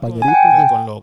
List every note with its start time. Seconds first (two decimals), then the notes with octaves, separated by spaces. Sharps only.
0.22 G#5
0.28 F#5
0.34 G5